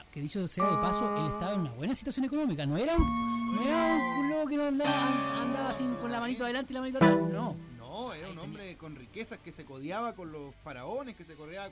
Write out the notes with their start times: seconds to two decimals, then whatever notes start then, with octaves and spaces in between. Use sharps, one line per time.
0.60 G#3 D6
2.98 A#3 C#6
3.73 G5 C6 B6
4.84 C#3 G#3 C#4 D5 G5
7.01 E3 G3 E4 B4 A6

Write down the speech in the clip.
que dicho sea de paso, él estaba en una buena situación económica. No era un, no, era un culo que no andaba, con la manito adelante y la manito atrás. No. No, era un hombre con riquezas que se codiaba con los faraones, que se corría